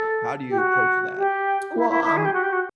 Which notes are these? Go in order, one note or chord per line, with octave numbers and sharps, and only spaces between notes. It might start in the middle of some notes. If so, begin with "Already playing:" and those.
Already playing: A4
G4
F#4
G4
E4
E4
E4
G#4
G4
F#4
G4
F#4